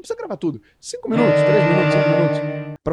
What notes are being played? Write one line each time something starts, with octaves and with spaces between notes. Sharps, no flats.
D3 D#3 D4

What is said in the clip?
precisa gravar tudo, cinco minutos, três minutos, cinco minutos, para